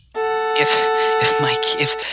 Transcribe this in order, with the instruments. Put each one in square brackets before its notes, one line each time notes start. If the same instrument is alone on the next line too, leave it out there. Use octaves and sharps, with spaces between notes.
[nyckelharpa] A4 F#5